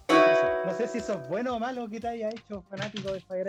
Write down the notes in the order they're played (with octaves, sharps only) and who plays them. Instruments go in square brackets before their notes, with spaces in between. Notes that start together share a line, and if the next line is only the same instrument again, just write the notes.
[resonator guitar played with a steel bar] D#4 E4 F#4 B4 C#5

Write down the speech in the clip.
para ofrecer. No sé si eso es bueno o malo que te haya hecho fanático de Fire